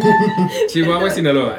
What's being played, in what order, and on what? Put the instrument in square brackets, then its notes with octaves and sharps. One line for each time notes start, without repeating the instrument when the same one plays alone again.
[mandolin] A5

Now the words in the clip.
Chihuahua y Sinaloa.